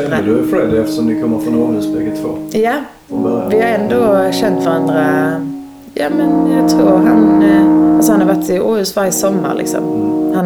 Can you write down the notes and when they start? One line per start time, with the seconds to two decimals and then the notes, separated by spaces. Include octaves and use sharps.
0.15 D#3 G#3 D#4
3.11 B2 F#3 C#4
6.08 F3 A#3 D#4
9.04 D#3 F#3 A#3 D#4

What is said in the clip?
Känner bräda. du Freddy eftersom ni kommer från Åhus bägge två? Ja, Från början? vi har ändå känt varandra, ja men jag tror han, eh, alltså han har varit i Åhus varje sommar liksom. Mm. Han